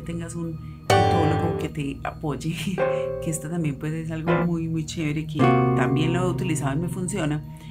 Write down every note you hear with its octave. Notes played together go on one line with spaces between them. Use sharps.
F2 G#2 D3 G4 C#5 D5 F#5 G5
G4 C5 C#5
E3 F4 B4 C5 D5
C3 A#3 F4 F#4